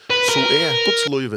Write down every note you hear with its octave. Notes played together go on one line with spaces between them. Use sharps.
B4
A#4